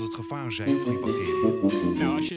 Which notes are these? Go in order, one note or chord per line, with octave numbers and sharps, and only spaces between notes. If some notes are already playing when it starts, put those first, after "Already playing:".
Already playing: E4
C#3 F4
B2 F#4
A2 G4
F#4
A2
G2
F4
F2
D#4
F2